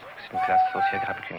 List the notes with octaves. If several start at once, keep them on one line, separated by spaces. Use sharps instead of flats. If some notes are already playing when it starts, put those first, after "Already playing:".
F#5
G5